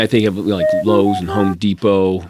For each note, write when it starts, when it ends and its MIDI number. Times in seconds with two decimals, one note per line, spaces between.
0.59 0.80 75
0.85 1.00 65
1.04 1.18 78
1.26 1.50 67